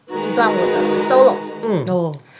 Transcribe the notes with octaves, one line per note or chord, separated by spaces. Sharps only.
D#3 G#3 F#4 B4 A#5